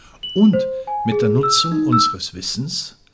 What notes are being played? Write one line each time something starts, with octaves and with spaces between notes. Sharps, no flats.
F#7
C5
G#5
G#4
E6
D#4
E6